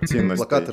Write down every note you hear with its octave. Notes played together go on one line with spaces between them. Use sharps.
E3
D3
F#3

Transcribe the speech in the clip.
ну, цінностей. плакати